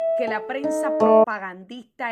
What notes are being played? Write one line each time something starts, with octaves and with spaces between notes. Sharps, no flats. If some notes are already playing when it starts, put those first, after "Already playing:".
Already playing: E5
A4
D#4
A3